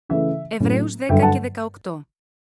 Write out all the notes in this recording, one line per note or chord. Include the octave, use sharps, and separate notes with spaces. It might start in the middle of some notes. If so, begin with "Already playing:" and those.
C#3 E3 A3 E5
A2 F#3 C#4
G2 D3 F#3 E5 G5
F#5 A5